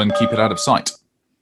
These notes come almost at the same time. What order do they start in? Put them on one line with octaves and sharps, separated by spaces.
D5 G5 D#6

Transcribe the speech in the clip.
and keep it out of sight.